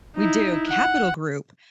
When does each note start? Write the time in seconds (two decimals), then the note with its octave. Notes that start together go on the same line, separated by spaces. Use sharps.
0.16 D#4 E4
0.69 F#5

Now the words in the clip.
We do. Capital Group.